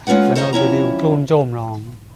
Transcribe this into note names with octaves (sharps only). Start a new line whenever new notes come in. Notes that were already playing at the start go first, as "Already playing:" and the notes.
G#3 C#4 F4 B4 F#5
A4 C5 C#5 D#5 A#5
F2 C#4 E4 A#5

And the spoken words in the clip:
bên đầu từ đi uklun chôm rồi